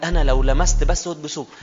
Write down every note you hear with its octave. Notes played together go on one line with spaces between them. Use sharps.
D1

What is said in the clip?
أنا لو لمست بس بسوق.